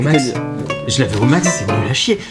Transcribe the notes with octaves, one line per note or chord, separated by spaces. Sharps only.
F5
B2 D3
D2 C#5
D4
D2 D#3 B4 C5 D5 E5
C2 D3 F#3 A3 F4 G#4